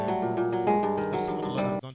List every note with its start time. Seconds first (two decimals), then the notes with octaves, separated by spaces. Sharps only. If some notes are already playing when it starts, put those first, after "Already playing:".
Already playing: G3 A3
0.08 F#3
0.22 A#2
0.37 A#2
0.53 F#3
0.67 G2 G#3
0.83 G2
0.98 D#3
1.13 F#3
1.28 G2
1.42 G2
1.57 C3 G3